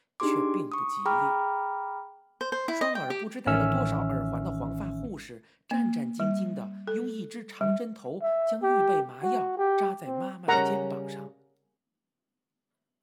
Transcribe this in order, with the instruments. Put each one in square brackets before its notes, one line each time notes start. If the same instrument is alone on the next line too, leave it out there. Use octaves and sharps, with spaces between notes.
[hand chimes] D4 D#4 G4 G#4 C6 D6
C#6 D#6
G#4 G5 A#5 B5 D6 F6
[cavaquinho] C5
C5
E4
D#5
G5
G4
[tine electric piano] A1 D#3 C#4 E5 E6 F6
[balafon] A#3
G3
A4
G3
[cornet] E5
G4
F#4
G4
C4
[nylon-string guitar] C#3 G3 C#4 [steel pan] A#4 F#5 A#5